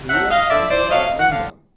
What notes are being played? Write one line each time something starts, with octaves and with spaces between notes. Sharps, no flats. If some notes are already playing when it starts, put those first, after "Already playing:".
F#3 A3 C4 E5 F#5
D#5 F5
D3 D5 E5
C5 D5
F#3 A3 C4 D#5 F5
F#5
D3 F5